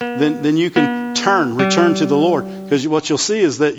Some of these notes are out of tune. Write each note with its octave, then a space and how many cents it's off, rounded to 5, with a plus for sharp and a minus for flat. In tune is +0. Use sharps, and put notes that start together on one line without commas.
B3 -45
B3 -40
G3 -35